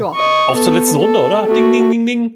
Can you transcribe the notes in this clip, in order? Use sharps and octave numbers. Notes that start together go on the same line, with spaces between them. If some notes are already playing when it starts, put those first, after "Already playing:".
D#5 C#6
B3 A4
A4
A3 F#4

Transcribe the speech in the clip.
Ja. Auf zur letzten Runde, oder? Ding, ding, ding, ding.